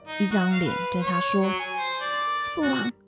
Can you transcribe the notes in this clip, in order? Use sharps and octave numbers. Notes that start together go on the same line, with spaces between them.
D#4
F#4
F5
B4
C#5
F#3
G#5
C5
D5
F#4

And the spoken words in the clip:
一张脸对他说：“父王。”